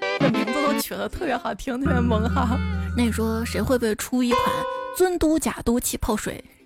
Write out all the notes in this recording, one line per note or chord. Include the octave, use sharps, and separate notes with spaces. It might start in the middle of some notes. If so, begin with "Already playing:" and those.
G4 B4 D5
D3 E3 F3 G#3 C#4 D#4
A3 C4 E4
G4 C5
A3 C#4
E2 E3 F#3 D#6 F6 F#6
B4 C5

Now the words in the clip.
这名字都取得特别好听，特别萌哈。那你说谁会不会出一款尊嘟假嘟气泡水？